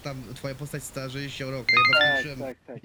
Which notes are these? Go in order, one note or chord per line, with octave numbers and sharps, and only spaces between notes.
C7
D#6
C7
F6
A6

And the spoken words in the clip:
tam twoja postać starzeje się o rok, to ja chyba tak, skończyłem, tak, tak.